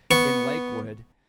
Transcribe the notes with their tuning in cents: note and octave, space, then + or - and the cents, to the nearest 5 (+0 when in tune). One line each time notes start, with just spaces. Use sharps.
B3 +0 C#6 +0